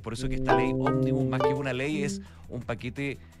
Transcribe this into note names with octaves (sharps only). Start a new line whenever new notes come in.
C3
E4 G4 B4
D#4
A4 D5
G3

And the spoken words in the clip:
Por eso que esta ley ómnibus, más que una ley, es un paquete